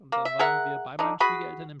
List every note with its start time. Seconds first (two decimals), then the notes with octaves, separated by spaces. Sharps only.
0.12 A#3
0.25 E5
0.39 G#4 A#4 E5 F#5
0.99 D3 D#4
1.20 F#4 G#4 B5